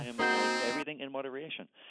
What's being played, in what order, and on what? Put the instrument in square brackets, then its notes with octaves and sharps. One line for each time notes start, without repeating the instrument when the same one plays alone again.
[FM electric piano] A#3 F#4 G6 [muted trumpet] C4 [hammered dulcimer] D#4 [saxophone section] G#4 C5